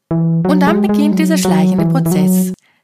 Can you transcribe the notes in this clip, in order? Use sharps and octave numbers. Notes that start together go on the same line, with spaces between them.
E3
F#3
G#3
G#3
F#3
F#3
E3
E3
F#3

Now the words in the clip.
Und dann beginnt dieser schleichende Prozess.